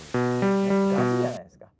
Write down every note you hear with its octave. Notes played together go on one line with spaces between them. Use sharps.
B2
G3
G3
B2